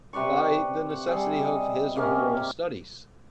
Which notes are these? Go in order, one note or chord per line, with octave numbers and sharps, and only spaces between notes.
C3 B4 D5 C#6
F#5
G3 G#4 A4
D#5
C3 A#3 C#4 D#5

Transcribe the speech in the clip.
by the necessity of his or her own studies,